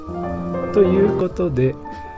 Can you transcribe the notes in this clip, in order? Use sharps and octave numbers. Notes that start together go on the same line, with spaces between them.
F3
F5
F2 D5
F3
F2 C5
C5
F3
D5
F2 C5
A#4
C3 G3
G4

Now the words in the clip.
ということで